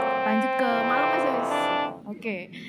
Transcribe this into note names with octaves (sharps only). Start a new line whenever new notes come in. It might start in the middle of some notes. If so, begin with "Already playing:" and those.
Already playing: A#2 F#3 A3 C4
F2 C3 E3
D4